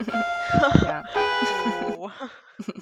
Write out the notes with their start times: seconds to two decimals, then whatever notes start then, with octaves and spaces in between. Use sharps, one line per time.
0.11 F5
1.16 G#4 B4 G5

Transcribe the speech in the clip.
Ja. Oh.